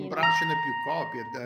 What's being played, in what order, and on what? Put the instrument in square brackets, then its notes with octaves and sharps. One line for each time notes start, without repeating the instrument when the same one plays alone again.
[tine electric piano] A#5